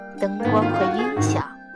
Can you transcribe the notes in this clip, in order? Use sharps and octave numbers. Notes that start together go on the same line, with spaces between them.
A#3
G#2 D#3 B3
F4
F4
F#4
G#4
G#2 D#3 F#4